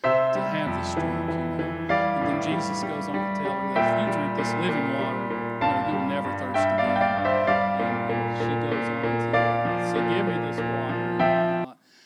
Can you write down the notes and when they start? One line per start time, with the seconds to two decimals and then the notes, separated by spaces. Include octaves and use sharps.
0.04 C3 C5 E5
0.35 G3
0.66 F2
0.97 E3
1.28 E3
1.59 E3
1.89 G3 D5 F5
2.21 A2
2.51 G3
2.83 G3
3.14 G3
3.45 G3
3.75 A#2 E5 G5
4.07 G3
4.38 A#2
4.69 A#2
4.99 G3
5.30 A#2
5.61 G2 F5 A5
5.93 G3
6.24 G2
6.54 G2 E5 G5
6.78 D5 F5
6.85 G2
6.96 G5
7.01 D5 F5
7.17 G2
7.25 C5 E5
7.47 G3 D5 F5
7.79 A#2
8.09 A#2
8.40 A#2
8.72 A#2
9.03 A#2
9.33 A#2 D5 F5
9.65 F3
9.96 A#2
10.27 A#2
10.58 A#2
10.89 F3
11.19 F3 E5 G5